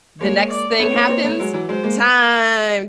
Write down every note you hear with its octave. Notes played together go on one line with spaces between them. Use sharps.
G#3 A#3 C#5
D5
A3 B3 C#5
A#3 C4
A#3 C4
A3 B3
F#3 G#3
E3 F#3
F#3 G#3 C5
G#3 A#3